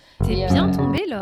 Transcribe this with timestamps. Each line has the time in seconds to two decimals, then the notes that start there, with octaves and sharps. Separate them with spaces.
0.21 F#1
0.50 F#2
0.79 C#3